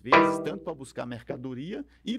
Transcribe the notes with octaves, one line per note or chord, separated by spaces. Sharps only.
D#3 G3 E4 G4 B4